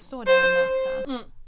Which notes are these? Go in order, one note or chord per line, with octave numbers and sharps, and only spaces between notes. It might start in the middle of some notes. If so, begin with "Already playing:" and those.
C5